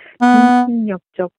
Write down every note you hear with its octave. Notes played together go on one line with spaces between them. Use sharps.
B3